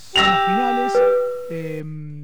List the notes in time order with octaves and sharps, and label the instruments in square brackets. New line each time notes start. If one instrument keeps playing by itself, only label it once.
[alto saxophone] G4 [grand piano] E6 A#6 F7
[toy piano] B4